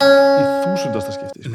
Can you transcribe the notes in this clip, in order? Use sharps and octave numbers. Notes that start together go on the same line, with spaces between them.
C#4